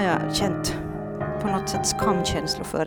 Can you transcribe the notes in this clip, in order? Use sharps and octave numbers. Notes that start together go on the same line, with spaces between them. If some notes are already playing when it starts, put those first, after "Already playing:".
Already playing: A#1 G#2 D5 D#5
D#3
A#1
A#1
G#2
D2 D#5
G3 G5
D2 G5
G3 C5
G3